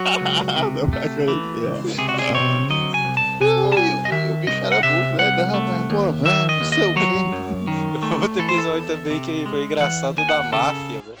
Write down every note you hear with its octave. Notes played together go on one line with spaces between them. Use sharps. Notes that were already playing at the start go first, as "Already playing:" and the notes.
Already playing: F#3 F#4
C#2
C3
A3
E3
C#2
C3 G#4
F#4
G#4
C4 C#5
F#3 D#5
G#5
C2
A5
C3 G#5
A5
C2 G#5
D#5
D#3 E5
C2 D#5
F#5
C3 E5
C2 F#5
A3
D#2
D#3 E5
D#5
D#2
D#5
F#3 C#5
F#2
D#3
A3
E3 A4
C5
A4
E2
C3
G#3
E3 F#5
D#2 G#5
F#5
C#3 A4